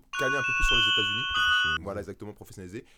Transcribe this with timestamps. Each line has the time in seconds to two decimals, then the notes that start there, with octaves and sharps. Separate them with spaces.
0.13 C#6 F#6 F7
0.44 E7
0.69 G7
0.74 F#7
1.35 D#6 F#6 F#7